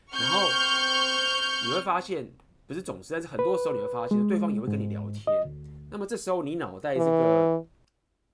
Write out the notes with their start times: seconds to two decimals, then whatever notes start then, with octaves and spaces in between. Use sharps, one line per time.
0.15 C4 C#6 F6 G6
3.39 B4
4.11 G#3
4.67 G#2
5.27 D#5
5.45 D2
6.96 E3